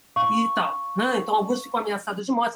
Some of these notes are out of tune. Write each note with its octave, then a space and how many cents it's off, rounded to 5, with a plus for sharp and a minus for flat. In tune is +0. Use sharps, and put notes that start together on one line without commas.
F5 +0 C#6 +0